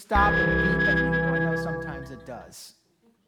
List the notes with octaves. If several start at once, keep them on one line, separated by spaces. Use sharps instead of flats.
C2 E3 G#6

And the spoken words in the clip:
stop and beep at you, though I know sometimes it does.